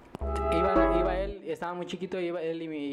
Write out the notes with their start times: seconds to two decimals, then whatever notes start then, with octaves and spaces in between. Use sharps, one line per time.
0.21 C#2 G4 G#4 E5
0.76 G1 E4 C#5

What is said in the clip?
iban, iba él, estaba muy chiquito, iba él y, mi,